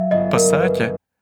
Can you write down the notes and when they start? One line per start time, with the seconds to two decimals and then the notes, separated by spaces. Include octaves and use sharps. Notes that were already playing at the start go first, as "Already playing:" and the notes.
Already playing: F#3 E5 F5
0.11 G1 D#5
0.36 A#4
0.48 G1
0.60 B4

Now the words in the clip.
pasakė,